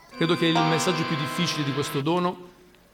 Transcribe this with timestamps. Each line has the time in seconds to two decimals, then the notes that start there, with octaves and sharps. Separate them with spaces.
0.13 B3 C5 D7
0.55 D#3 A#3 E4 G4